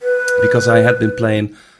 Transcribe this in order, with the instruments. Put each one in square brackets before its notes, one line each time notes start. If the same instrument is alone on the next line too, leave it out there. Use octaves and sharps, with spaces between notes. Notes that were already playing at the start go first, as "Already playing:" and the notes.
[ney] B4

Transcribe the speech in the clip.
because I had been playing